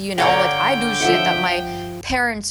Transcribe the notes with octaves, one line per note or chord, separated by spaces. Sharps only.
D3 C#5 D5 F5 G5 A#5
F3 E5 F#5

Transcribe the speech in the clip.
you know? Like I do shit that my parents